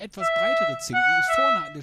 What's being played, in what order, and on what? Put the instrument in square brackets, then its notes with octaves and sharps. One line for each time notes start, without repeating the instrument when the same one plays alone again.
[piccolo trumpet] E5
F#5
E5